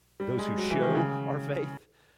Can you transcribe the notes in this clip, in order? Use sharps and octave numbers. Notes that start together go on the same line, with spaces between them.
G3
G#3
F#3
E3
D#3
C#3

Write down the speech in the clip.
those who show our faith